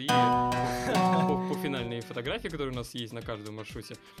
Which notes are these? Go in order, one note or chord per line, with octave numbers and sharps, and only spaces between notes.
B2 B3
B2
F#3